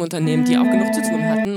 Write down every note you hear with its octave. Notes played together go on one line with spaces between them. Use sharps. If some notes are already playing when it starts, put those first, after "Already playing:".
B3
A3